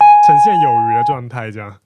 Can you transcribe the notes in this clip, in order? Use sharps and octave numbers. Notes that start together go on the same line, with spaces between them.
G#5